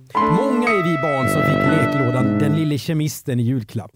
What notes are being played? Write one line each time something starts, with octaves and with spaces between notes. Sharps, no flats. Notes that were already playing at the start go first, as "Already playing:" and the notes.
A3 D4 B5 C6
E5 D#6 C#7
G1
D4 F#6
G#2